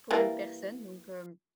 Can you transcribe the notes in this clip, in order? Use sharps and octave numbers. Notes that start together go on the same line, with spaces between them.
E3 G3 A#3